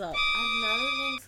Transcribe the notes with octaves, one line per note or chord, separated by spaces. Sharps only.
D6 D#6